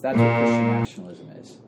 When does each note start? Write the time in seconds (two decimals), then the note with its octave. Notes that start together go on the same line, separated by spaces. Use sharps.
0.14 A#2